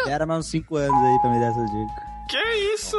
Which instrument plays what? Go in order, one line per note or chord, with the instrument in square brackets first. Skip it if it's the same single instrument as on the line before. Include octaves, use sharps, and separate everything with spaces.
[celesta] G#5 B5